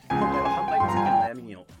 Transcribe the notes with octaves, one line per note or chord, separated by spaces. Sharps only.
C#2 C#3 F3 G#5
C6
C6
G#5
G5
G1 G2 F3 C6
A#5
G#5
G5